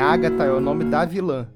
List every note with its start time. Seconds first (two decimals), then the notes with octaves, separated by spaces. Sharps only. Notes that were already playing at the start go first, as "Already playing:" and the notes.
Already playing: B2 F#4
0.09 A#3
0.27 E4
0.45 B2
0.63 B2
0.81 A#3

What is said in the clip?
Agatha é o nome da vilã.